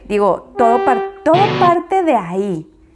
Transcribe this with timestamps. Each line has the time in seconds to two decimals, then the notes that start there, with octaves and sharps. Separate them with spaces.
0.57 G4
1.34 B2 D3 A4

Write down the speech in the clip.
Digo, todo, todo parte de ahí.